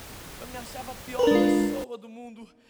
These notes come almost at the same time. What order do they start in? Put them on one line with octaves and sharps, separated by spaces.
B4 A#4 D4 G#3 F4